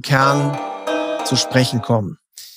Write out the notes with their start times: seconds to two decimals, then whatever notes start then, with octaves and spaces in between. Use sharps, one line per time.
0.21 E3 D4
0.53 G3 A#3
0.87 E3 D#4
1.19 G3 A#3
1.52 C#3